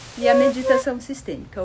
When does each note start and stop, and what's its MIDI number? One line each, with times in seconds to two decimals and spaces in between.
0.21 0.47 73
0.63 0.77 72